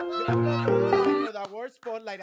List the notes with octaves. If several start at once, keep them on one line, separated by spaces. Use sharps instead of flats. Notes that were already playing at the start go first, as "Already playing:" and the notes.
Already playing: F4 C5
A#2
G3 A#4
G4
D4